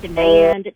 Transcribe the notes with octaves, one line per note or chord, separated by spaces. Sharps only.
E3